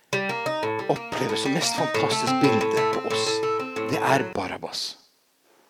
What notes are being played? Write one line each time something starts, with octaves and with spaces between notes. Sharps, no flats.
G3
A#3
D#4
A2
G3
A#3
D#4
A2
G3
A#3
D#4
A2
A3
C4
A2
A2
A3
C4
A2
A2
A3
C4
A2
A2
F#3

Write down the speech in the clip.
opplever som mest fantastisk bilde på oss, det er Barabas.